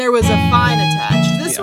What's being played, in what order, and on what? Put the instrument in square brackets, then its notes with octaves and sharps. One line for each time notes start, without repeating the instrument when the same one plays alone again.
[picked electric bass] F2 A2 E3 [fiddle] C#4
[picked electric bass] D#3 [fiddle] G#5
[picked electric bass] D3 F3 A#3 [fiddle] E5